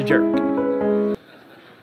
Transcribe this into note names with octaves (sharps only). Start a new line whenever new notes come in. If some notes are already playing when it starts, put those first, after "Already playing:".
Already playing: G#3
E4
C#4
B4
G#3